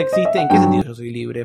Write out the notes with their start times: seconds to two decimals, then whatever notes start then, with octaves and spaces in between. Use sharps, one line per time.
0.00 C5
0.13 D#5
0.25 E5
0.37 F#5
0.50 G2 F#3 G5